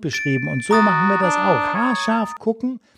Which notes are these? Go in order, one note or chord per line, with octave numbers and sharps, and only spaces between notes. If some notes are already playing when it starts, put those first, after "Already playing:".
A6 D7
F#4 A#5 D#6 A6
D4
C#5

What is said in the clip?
beschrieben. Und so machen wir das auch. Haarscharf gucken,